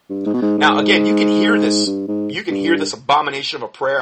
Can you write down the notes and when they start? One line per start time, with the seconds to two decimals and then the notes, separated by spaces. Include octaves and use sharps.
0.10 G2
0.26 G#2
0.33 B2
0.42 G#2
0.58 G#2
1.86 G2
2.08 G#2
2.50 G2